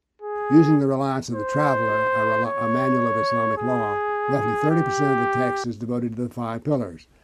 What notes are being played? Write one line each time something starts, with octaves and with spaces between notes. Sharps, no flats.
G#4
C5
C#5
G#4
G4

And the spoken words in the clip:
using the reliance of the Traveler, a, a manual of Islamic law, roughly 30% of the text is devoted to the five pillars